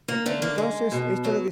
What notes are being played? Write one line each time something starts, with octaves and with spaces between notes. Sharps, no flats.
A#3
D3 A3
A#3
G#3
B2
F#3